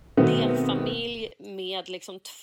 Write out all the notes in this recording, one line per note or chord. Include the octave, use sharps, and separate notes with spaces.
B2 D#3 A3 B3 C4